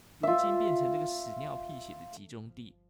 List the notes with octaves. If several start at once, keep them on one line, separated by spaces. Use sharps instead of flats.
F4 E5